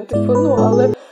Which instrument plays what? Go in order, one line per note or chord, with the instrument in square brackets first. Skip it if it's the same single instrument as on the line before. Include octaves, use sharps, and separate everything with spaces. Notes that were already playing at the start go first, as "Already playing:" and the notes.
[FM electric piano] G#2 G#3 B3 E4 D5
B4
A2 G#3 B3 D4 F4 A4
G#4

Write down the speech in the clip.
типу, ну, але